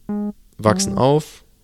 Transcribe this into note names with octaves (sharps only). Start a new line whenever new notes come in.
G#3
F#3
G3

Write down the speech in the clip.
wachsen auf,